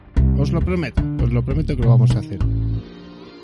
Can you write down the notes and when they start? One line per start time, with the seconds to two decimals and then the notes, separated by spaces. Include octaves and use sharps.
0.16 C2
0.61 E2
0.97 D3
1.19 B1
1.51 D1
1.82 B2
2.10 D#3
2.40 A1